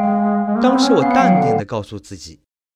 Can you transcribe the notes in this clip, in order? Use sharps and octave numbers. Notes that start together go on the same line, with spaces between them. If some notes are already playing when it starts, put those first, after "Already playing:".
Already playing: G#3 F5 G5
G#3
A#3
B3
C4
C#4
B3 F5
F#5
F#3 F5 G5
D3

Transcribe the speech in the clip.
当时我淡定地告诉自己。